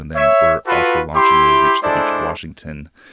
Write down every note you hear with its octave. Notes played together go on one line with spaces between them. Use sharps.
C#5 E5
F4 F#4 A4 B4
E4 G4 C6
G#3 D4 E4 A4 C5 D5